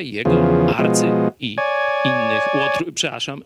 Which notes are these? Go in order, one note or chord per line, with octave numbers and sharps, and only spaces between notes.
E2 C#3 F3
B2 F3 G#3
C#5 D5 G#5